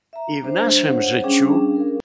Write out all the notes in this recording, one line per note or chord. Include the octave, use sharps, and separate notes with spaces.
E5 A#5
G3 D4 C5
C5 C#5 F5 F#5
G3 C#4 D4 G#4 F5 G5
A#4 F5